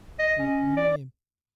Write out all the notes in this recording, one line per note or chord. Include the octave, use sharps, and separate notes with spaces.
D#5
C#4
D5